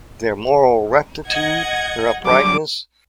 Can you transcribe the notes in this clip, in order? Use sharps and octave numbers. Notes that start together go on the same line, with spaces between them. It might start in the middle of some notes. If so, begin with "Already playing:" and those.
D#5 F#5 G#6
D3 F#3 G3 D6